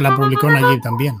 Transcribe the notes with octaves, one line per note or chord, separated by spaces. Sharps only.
G4
G#4
G#4
A#4
B4